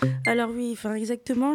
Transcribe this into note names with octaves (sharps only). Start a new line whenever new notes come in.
C3
C7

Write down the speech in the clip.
Alors oui, enfin exactement.